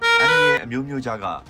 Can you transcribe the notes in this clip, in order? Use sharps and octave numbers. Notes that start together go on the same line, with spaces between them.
A#4
A#4
B4